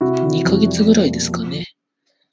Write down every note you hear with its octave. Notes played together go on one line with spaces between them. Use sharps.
C3 E4 F#4
E3
F2
G3
A#3
B2
F3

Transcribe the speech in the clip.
2ヶ月ぐらいですかね。